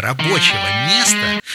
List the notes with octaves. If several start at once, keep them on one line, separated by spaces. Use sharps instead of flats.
D#3
F3
G3
G#3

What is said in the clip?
рабочего места,